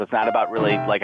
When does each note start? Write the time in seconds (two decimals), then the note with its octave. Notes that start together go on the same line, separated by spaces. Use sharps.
0.22 F5
0.56 D3 E3 D#4
0.70 F1 E5 G5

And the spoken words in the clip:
It's not about really, like